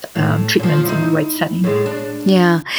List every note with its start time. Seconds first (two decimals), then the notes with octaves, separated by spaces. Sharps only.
0.16 A2
0.60 A#2 F3
0.85 D#4 E4
1.64 A2 G#3
1.86 D4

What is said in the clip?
um, treatments in the right setting. Yeah,